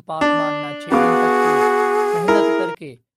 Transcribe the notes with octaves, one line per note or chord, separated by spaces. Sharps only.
D4
B3 F#4 G#4 F5 D6
E4 A#4